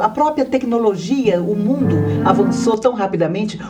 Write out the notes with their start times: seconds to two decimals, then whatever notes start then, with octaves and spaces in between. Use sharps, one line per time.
1.25 F3
1.77 G#2 D3
2.17 A#3 C4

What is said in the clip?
A própria tecnologia, o mundo avançou tão rapidamente.